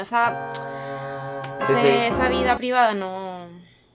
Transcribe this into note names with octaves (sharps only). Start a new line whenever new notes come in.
C#3 A#3 G5
G#3 C5 C#5 E5
D2 C#3 G3 C#4 F4 G4